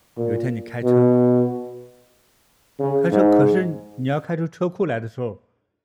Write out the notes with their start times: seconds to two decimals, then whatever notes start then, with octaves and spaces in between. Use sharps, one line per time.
0.18 A#2
0.83 B2
2.80 C#3
3.12 G#2